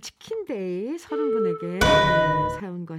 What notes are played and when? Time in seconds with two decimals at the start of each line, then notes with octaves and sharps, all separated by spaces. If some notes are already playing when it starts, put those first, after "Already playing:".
1.09 A4
1.81 D1 D3 D#3 B4 D#5